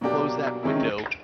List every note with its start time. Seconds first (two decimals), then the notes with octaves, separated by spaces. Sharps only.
0.01 B2 F#3 A#3 D4 G4
0.63 C3 D#3 G#3 C#4 E4